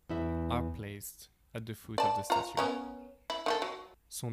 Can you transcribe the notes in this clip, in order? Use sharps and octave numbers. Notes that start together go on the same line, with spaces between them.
E2 E4 E5
D5 A5
F4 A#5
B3 C#4 A#4
E4
D#3 F#4 A4
F#3